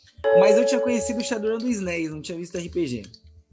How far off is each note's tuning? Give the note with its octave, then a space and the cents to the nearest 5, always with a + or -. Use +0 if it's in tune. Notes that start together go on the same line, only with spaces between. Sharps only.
A4 +0 C#5 +10 G#5 +0